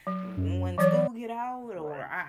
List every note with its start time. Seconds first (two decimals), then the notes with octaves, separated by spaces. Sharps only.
0.07 F#3
0.37 F#2
0.78 E3 F#3 C#5 D5